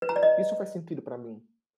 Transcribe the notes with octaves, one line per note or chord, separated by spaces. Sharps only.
B4
A#5
D5
D#5